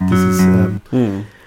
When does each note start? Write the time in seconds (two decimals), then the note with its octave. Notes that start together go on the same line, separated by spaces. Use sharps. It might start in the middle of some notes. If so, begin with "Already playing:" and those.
Already playing: F#2
0.12 F#3
0.39 F#2